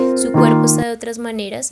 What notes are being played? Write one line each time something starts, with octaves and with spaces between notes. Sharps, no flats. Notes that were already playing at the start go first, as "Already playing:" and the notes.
Already playing: C4 F4 A#4
D#3 A#3 F4